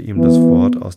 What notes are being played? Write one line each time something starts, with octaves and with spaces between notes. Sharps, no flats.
E3 B3